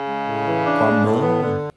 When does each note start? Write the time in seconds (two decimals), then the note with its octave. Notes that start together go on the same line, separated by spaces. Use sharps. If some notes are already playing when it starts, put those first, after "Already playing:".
Already playing: C#3
0.09 G#3
0.27 A2
0.47 E3
0.66 D4
0.85 G#3
1.04 A2
1.23 B3
1.42 D3